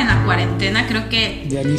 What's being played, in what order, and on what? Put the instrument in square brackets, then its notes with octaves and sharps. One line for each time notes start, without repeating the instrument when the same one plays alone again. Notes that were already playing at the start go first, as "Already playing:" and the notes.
[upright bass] A2 C#3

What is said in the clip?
en la cuarentena creo que... Ya ni